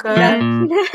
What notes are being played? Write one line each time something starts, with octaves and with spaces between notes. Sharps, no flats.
F3
A#3
A#2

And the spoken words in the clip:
Да, да.